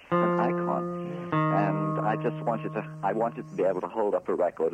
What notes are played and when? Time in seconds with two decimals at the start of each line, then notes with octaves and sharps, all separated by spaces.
0.12 F3
1.32 D#3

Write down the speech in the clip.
an icon. Yeah. And I just wanted to, I wanted to be able to hold up a record